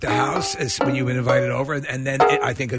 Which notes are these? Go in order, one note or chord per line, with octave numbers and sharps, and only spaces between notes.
D#4 G#4
G4
C#4 D4
C#5
G#4 A#4 F#5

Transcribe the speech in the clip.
the house, is when you've been invited over, and, and then it, I think a